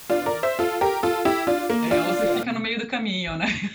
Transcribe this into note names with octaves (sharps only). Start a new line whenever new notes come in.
D4 F4
A#4 D5
C5 E5
F4 A4
G4 A#4
F4 A4
E4 G4
D4 F4
A#3
D4 F4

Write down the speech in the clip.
Então, é, ou você fica no meio do caminho, né?